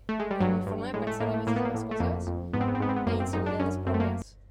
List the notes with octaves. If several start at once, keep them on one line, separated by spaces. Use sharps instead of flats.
A3
G#3
G3
G2 F#3
G2
A2 G#3
A3
A2 A#3
A3
A2 A#3
B3
A#3
A2
A3
F2 A#3
F2
G#2 B3
C4
B3
C4
G#2 B3
C4
B3
F#2 A#3
C4
F#2 D#4
D4
F#2 C#4
F#2 C4
A3
A#3